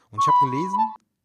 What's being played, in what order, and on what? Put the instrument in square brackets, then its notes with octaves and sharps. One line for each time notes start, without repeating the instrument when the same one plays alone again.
[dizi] C#6
B5
B5
A5